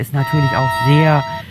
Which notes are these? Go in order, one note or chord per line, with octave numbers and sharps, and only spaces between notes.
E5 A#5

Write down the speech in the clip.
ist natürlich auch sehr